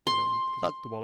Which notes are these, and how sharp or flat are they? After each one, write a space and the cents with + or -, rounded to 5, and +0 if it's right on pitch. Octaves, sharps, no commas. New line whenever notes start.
C6 +10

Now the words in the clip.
elevant, kes Saad... tuba